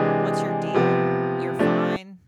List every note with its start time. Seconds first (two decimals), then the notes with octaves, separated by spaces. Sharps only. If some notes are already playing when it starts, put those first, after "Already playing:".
Already playing: C3 E3 G#3 D4 G#4
0.74 C3 F3 B3
1.59 C3 F3 A3 D4